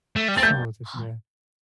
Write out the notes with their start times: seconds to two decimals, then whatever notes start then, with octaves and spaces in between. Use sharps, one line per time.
0.16 A3
0.28 G3
0.37 C4 A6
0.43 A3 G6